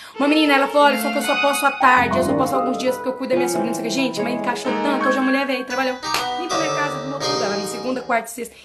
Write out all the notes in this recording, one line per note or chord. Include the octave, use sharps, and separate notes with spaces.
A4 A#4
A3 F5
F#5 D#6
G5 A5 A#5 F#6 A#6
F1
G2 F4 E5 F5 C6 C#6
D#3 C#4 D4 G4 A#4 D5
F5
G4 A4 D#5 F5 D#6 E6
B4
F3 C#4
E3 C4
E4
G#3 C#5
G#3 A#3 D#4 A4
C#6 G6 G#6
B4
D#4 G4 A#5
B3
D#2 D3 E5 D6 D#6
A1 D#4 G#4 G5 G#5 C6